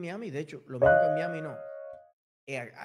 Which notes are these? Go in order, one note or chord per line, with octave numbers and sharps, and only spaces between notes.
C#5 D#5 F5 F#6